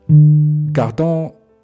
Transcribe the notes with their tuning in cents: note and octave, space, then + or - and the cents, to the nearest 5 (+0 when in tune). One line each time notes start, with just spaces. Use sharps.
D3 +45